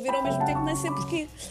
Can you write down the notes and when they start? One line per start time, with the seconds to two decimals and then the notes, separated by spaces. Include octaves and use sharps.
0.08 G5 B5
0.24 C#3 F#3 A3 E5 G5
0.40 F#5 A5
0.55 A5 C#6
0.88 B5 D6